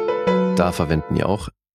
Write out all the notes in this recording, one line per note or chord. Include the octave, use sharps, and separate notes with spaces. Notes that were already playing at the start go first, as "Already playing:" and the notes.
Already playing: F4 A4
B4
F#3 B4